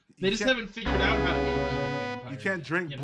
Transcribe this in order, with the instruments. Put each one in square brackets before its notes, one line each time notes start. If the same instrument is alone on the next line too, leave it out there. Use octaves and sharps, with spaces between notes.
[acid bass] C2 [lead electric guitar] C#3 [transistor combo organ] B3 [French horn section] E4 G4 G#4